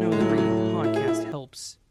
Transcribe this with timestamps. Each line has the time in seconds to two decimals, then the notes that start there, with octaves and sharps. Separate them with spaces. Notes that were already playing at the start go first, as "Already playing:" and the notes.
Already playing: A2
0.12 G#3
0.20 F#3
0.29 E3
0.38 F#3
0.84 E4
0.96 G#4
1.08 E4